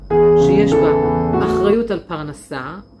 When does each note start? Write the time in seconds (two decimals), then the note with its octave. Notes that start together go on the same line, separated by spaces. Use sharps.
0.10 E2 G#4
0.41 C#3
0.72 E3 A4
1.03 E2
1.33 A2 F#4